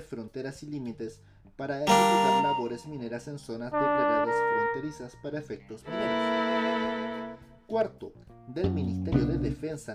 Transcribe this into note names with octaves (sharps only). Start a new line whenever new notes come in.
G3 A#3 D4 A#5
D4
A#4
A#3 E4 A4 B4
F#2
B1 C#3 B3 D4